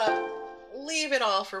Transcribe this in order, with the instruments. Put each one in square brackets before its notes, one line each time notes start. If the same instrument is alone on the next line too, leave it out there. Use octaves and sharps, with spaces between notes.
[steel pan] F4 A4 C5 G5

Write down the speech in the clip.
up, leave it all for